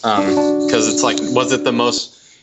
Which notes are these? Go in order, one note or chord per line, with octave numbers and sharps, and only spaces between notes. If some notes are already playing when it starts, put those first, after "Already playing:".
D4
F#4
D4